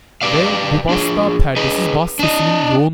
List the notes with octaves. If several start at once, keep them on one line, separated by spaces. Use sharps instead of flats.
G4 B4 D5 F5
D4 F4 G#4
G#4 B4 D#5
D4 D#5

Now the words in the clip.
Ve bu bas da perdesiz bas sesinin yoğun